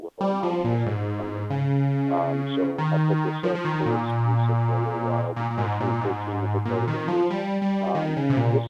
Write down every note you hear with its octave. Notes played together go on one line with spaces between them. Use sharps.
G3
F3
A#2
G#2
C#3
D#3
F3
F3
D#3
A#2
A#2
A#2
G#2
A#2
G#2
A#2
D#3
F3
G3
G3
D#3
C#3
C3
A#2